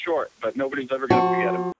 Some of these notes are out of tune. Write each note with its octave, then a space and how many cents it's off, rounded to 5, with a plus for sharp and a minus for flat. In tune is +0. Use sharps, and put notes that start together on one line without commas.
F3 +35 F#4 +0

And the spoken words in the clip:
short, but nobody's ever going to forget him.